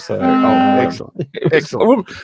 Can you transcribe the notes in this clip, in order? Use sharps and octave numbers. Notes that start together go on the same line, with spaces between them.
G#3 C4